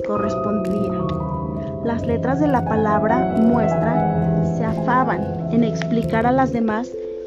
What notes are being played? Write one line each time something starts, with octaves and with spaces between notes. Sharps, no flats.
B1 D#6
A2
F#3
B1
D#6
D#2 C#6
C#3 B5
G#3
D#2
F#1 D#5
E2
C#3 F#5
F#1 F#5
A1 G#5
A2 E5
F#3 F#5
B3 E5
E2 F#5
E5
D#3 G#5
E5
G#3 F#5
E2
A1
A2
G#3 G#5
B3 F#5
E2 F#5
C#3 E5
F#3 E5
A3
D#2
C#3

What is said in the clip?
correspondía. Las letras de la palabra muestra se afaban en explicar a las demás